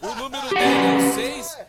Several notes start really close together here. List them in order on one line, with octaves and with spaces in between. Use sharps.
G4 F#5 D5 C#4 B4